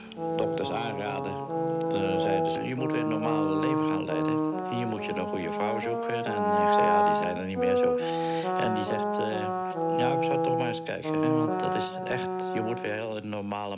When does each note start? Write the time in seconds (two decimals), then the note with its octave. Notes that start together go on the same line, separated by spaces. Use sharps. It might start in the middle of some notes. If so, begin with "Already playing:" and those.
0.17 E3
0.60 C#3
1.04 C#3
1.47 E3
2.78 D#3
3.21 D#3
4.09 D#3
4.52 F#3
4.96 G#3
5.39 G#3
5.82 A#3
6.26 G#3
7.56 B3
8.00 E3
8.43 F#3
8.86 G#3
9.30 F#3
9.74 E3
11.04 D#3
11.47 F#3
11.92 F#3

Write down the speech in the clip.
dokters aanraden. Toen zeiden ze, je moet weer een normale leven gaan leiden. En je moet je een goede vrouw zoeken. En ik zei, ja, die zijn er niet meer zo. En die zegt, uh, ja, ik zou toch maar eens kijken. Hè? Want dat is echt, je moet weer heel een normale